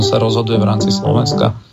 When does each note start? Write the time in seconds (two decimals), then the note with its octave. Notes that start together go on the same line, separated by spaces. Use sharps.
0.02 G4
0.28 G4
0.54 G3
0.80 G3
1.05 D3
1.31 G3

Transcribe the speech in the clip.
sa rozhoduje v rámci Slovenska.